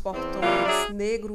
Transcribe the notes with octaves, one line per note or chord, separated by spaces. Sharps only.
E2 C4
C3 E3 G3 A#3 F4
F#3 D4 G#4 D5 E5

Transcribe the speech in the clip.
portões, negro